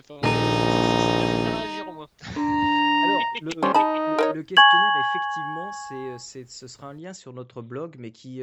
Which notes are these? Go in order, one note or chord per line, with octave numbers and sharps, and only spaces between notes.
D#1 A#1 D#4
D3 A#5
F3 G3 C#4 C5
D#4 A5 B5
A#4 C5 C#5
G#5 C#6 G#6 F#7